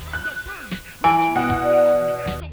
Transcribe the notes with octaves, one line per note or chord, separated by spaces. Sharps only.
F#6
E3 D7
B2 F#5
D5